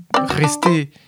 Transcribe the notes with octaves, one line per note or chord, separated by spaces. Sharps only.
C4 D5
F#4
D4
E4 C5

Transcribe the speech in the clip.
resté,